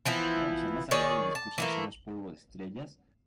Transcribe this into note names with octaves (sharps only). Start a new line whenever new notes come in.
E3 F3 B3 E4
D#3 G#4 C#5 D5
A5
E3 A3 A#3